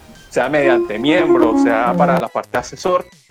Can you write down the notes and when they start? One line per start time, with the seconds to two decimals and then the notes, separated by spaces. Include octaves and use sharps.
0.63 F4
1.08 D#4
1.19 F4
1.29 F4
1.40 D#4
1.52 C#4
1.86 F#3
1.95 F3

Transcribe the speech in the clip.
sea mediante miembro, sea para la parte asesor,